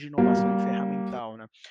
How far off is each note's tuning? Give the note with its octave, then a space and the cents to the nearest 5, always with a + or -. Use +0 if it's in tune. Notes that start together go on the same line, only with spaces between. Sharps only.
G3 -20 A#3 +0